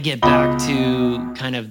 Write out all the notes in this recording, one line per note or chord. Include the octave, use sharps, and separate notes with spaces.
C#2 B2 D#5 B5 D6 G7